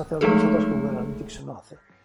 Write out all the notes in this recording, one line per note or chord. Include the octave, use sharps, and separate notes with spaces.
F3 G#3 A3 D#4 G#4 A4